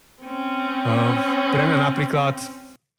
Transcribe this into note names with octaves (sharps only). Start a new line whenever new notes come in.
C4 C#4